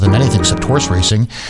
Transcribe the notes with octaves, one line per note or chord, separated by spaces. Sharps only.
F1 F2 D#3 G3 G4
D#4
C#4